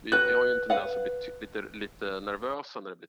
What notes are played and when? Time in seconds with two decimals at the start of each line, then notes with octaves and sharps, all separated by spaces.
0.12 F#4 B4 F#6
0.70 B4 F5 F#5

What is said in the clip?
Vi, vi har ju en tendens att bli ty- lite, lite nervösa när det blir